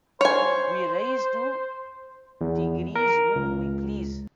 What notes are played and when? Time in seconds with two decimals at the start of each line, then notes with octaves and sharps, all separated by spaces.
0.21 C5 C#5 G#5
2.41 E2
2.96 A#4
3.36 C#2